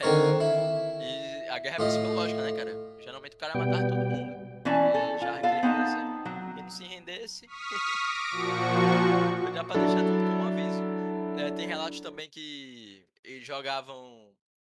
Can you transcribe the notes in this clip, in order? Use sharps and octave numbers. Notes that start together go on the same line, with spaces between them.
D3 D#3 C4 A#4 C#5
E4
A2 F4 D#5
B2 G3 B3 G5
E3 C#4 F#4 D5 A5
A4
F4
B3 A4 F5
B3 C4 D#4 A5
F#3
C#6 D#6 F6 B6
D6 A#6 D7
A#2 F3 F#4 C#6
F#3 D4 E4 A4